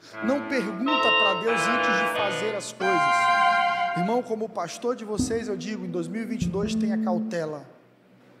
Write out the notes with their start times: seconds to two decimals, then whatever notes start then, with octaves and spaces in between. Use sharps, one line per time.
0.12 A2
0.86 C5 E5 A#5
1.47 A#2 E3
2.14 F3 B3 D4 D#4
2.81 F5 G5 C6
5.19 B3
6.42 F3
6.63 A3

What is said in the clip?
não pergunta para Deus antes de fazer as coisas. Irmão, como pastor de vocês, eu digo: em 2022 tenha cautela,